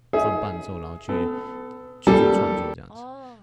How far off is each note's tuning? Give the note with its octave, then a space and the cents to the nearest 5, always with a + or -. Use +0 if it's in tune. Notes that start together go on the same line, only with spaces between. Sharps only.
D#4 +35 G#4 +20 E5 +0
B3 +35 A4 +0
G3 +0 A#3 +10 A4 +0